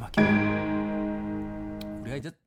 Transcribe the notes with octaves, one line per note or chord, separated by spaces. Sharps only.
G#2 D#3 G#3 G#6 D7